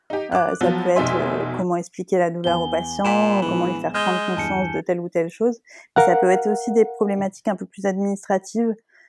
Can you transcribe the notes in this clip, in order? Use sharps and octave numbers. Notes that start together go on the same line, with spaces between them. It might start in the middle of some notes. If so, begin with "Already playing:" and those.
D#4 G4
D6 F#6
F3 F#3 B3
F1 B2 D#4 E5 G#5 C6
E2 B3 G#5 G7
A#2 F#5 D6 B6 E7
A#1 E3 G#3 B3
G#3 F6 G6 G#6 G7
E2 G2 G#5 A5 C#7
A#4 F5 F#5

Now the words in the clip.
Euh, ça peut être euh, comment expliquer la douleur au patient, comment lui faire prendre conscience de telle ou telle chose, mais ça peut être aussi des problématiques un peu plus administratives,